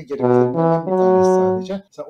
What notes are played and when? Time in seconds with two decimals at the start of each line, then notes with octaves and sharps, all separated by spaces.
0.21 B2
0.54 E3
0.88 F#3